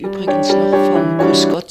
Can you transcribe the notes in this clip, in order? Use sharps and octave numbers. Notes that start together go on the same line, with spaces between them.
G3
D4 G4 C#5
G3
D4 G4 C#5
E3
G3 D4 F#4 C#5